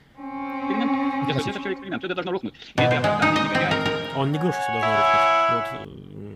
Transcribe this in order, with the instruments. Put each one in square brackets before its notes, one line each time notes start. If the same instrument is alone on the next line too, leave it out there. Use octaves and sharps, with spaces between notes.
[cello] C4 C#4
[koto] B2
C5
G#3
D#4
D#5
C4
A#4
A#4
[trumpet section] C#5 F#5 G#5
[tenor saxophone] E4